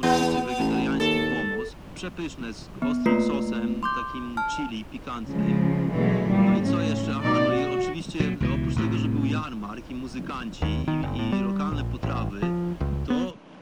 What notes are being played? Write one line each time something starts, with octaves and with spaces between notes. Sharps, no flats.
E2 B3
A1
D#2 A4
B3
A3 A#3 F4 B4 C7
C6 D6 G6
A5 F6
C#3 F3 G#3
B2 D3 E3 F#3 G#3 A3
A#2 G3
A2 C#4
B2 D#4 D5
F#4
A#2 F#3
C#2 B2 E3
C2 A2 C3
D#2
D#3
F#1
A2
G3
A#1
A1
F3
C#2
B3